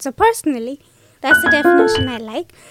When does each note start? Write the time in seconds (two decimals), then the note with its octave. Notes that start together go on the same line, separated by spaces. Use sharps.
1.31 F#6
1.46 G#6
1.64 F4
1.79 A4
1.95 F#7